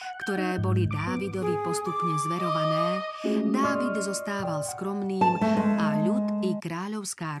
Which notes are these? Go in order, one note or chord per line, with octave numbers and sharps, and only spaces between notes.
F#5
G6
D#4
G#2
D6
B3
G#4
D6
D#5
G#3 A3 C#4 F4 F#4 G#4
D5 D#5 C6 C#6 D#6 F6
D5 G5
F#5
A5
A3
G#3